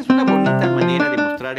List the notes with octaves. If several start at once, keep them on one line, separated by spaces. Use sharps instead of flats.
C4
G3
C3
F4
F3
D4
D4